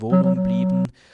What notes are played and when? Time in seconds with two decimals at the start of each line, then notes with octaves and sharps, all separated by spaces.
0.12 F#3
0.24 F#3
0.36 F#3